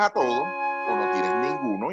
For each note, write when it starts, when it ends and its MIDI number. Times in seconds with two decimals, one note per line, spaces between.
0.15 1.85 61
0.15 1.85 65
0.15 1.85 80
0.87 1.54 66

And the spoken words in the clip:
a todos, o no tires ninguno